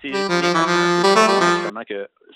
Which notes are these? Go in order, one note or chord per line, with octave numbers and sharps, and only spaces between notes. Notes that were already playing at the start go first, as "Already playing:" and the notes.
G3
F3
F3
E3
F3
G3
A3
G3
F3